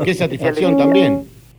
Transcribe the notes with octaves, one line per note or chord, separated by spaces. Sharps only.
C#4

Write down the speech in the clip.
Qué satisfacción también.